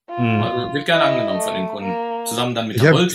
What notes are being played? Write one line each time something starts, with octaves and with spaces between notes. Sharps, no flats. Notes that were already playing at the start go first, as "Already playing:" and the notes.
F4
E4 D#5
A3
A#3